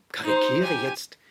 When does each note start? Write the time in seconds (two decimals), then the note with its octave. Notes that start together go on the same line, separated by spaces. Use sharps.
0.23 D#4 C5
0.63 G4 G#5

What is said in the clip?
karikiere jetzt,